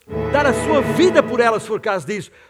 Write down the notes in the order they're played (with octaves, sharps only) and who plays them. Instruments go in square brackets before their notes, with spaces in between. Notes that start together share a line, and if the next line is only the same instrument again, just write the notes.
[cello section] D#2 A2 E5 [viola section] G#4 A4 B4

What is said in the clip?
dar a sua vida por ela, se for caso disso.